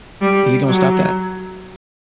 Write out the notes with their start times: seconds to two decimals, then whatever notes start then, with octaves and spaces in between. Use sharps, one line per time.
0.21 G3
0.67 F#3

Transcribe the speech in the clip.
Is he going to stop that?